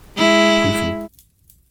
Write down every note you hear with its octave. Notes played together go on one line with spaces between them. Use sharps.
G#3 E4